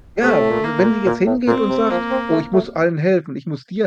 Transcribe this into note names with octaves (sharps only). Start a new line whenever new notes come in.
C3 A3
A2
A#2
A#3
A#2
A#2
A2
A#2 C4
C3
F3 A#3
C4
A3
A3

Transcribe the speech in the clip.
ja, wenn sie jetzt hingeht und sagt, oh, ich muss allen helfen, ich muss dir